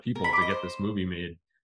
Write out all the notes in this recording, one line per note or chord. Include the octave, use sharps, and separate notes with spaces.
A#4
B5
D6
D#5
C5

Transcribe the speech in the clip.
people to get this movie made.